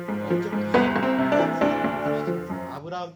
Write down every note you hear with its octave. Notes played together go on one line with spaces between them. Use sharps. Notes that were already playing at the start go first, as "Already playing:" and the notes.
Already playing: F3
G#2
F3
G#2
C2 B3
C2
C4
C3
D4
E3
D2 D4
D2
D3
F3
F#2